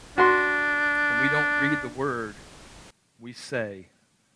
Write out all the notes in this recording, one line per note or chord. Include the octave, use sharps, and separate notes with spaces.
D4 F#4 C6